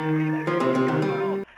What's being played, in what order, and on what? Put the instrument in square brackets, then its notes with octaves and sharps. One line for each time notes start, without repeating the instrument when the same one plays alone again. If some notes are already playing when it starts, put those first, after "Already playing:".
Already playing: [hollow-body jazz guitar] D#3
F3
C3
C3
D#3
G3